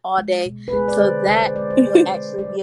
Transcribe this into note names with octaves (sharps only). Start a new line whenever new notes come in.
G#3
B2
B4
G#3 G#4
D5
D3 C5
C3 C5
C5
G#3 D5
C5
C3
G#3
G3 D5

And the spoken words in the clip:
all day. So that will actually be